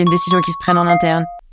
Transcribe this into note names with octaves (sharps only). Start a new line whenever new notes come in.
C#6
C#6
D#6
F5